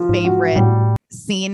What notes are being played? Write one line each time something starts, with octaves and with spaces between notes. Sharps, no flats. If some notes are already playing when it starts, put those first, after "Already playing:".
Already playing: F3
G#2
F#4
A2 G3